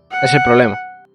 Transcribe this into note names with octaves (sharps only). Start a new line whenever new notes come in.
F#5